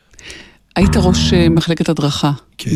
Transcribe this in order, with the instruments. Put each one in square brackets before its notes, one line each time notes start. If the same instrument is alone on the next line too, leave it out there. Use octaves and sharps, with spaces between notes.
[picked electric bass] G1 D#2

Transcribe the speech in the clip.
היית ראש אה, מחלקת הדרכה כן.